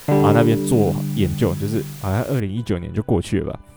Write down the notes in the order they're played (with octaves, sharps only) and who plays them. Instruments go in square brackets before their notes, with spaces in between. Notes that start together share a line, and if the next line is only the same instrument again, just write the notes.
[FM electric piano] D3 G3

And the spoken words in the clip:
啊那边做研究，就是好像二零一九年就过去了吧，